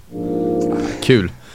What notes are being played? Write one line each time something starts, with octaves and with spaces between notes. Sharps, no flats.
A#1 G#2 F3 A#3 D4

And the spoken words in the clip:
kul.